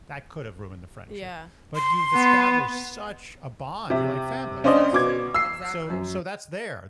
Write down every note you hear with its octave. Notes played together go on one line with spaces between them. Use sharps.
C6
B3
C3 E5
C#4 D4 C5 D5 D#5
B2 D6 G#6
E6 C7
F#2